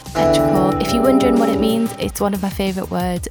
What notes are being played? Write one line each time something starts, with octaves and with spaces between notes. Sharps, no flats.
E2 D3 E3 C4
C#3 G3